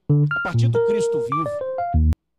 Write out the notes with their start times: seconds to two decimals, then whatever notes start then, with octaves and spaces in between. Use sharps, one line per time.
0.10 D3
0.31 F6
0.54 A#2
0.75 A#4
1.32 D6
1.46 D5
1.61 C5
1.78 F5
1.94 D#2